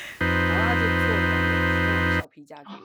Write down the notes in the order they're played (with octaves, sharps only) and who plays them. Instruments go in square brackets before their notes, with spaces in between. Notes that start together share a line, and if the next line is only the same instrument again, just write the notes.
[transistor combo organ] F2 D#4 B4 C5